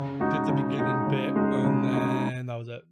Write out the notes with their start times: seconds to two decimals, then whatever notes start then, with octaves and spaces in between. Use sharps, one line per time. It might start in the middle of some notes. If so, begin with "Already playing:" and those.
Already playing: C#3
0.20 G#3 D#4 F#4
0.49 C#3
0.78 G#3 D#4 F#4
1.06 C#3
1.36 G#3 D#4 F#4
1.64 C#3
1.93 G#3 D#4 F#4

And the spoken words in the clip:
did the beginning bit, and then that was it.